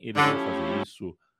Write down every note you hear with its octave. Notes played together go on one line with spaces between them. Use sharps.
D3 F3 A3 C#4 E4 G4